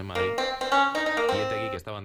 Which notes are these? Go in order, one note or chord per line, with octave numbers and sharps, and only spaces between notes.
A#3
C4
C4
C#4
D#4
D#4
A#3
C4